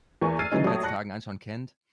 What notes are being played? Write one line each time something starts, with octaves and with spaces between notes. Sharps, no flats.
E2 E3 A#3 G#5 C#6
E6 F6 G#6 A6 C7 D#7
C#3 E3 F#3 B3 C#4 D#4
A#1 F#3 A3 C#5 A5 D#6
A5 F#6 A#6 C#7